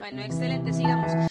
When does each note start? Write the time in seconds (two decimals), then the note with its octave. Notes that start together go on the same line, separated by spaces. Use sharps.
0.11 C3
0.30 E3
0.47 C3
0.66 E3
0.83 E3 A5
1.03 E3